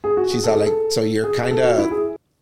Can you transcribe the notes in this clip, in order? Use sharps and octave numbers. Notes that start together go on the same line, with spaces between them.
G#4
F#4
G#4
A4
G#4
A4
G#4
G#4
A4
F#4
E4
G#4